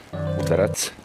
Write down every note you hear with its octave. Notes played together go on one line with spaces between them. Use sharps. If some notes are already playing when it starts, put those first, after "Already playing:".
F#2 D#3 F#3 D5
C5
B4
A#4